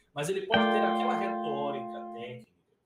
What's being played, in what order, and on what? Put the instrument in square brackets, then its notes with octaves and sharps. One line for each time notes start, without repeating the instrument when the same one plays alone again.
[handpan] A3 A#4 D5 [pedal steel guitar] F4 G5